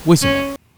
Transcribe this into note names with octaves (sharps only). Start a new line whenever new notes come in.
C#4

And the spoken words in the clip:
为什么？